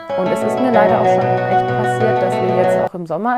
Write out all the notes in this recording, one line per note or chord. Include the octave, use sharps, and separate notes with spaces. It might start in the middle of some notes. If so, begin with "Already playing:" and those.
Already playing: E4
C#4
A3
B2
E4
F#3
B2
F#3
B2
F#4
F#4
B2
F#4
B2
A3
A3
B2
F#3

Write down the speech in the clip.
Und es ist mir leider auch schon echt passiert, dass wir jetzt auch im Sommer,